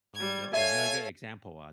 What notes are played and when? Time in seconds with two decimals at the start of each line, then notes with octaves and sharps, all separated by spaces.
0.13 G3 G#6
0.53 A4 C#5 E5 F5 G#5 C7